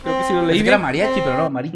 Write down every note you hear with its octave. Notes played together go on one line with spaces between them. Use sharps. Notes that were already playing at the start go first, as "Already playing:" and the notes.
C4
C4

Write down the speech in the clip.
Creo que sí lo leí. que era bien. mariachi, pero no, marichi.